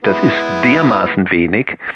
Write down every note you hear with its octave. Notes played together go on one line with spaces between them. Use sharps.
G#3 B3 E4